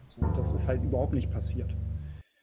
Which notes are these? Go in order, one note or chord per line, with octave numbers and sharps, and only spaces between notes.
D2 G2 F3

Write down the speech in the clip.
So, das ist halt überhaupt nicht passiert.